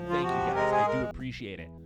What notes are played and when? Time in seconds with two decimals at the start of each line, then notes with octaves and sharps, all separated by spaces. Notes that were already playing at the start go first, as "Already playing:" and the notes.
Already playing: F3
0.10 F4
0.23 C3 F#4
0.55 G#3 A#4
0.72 G#4
0.88 A#4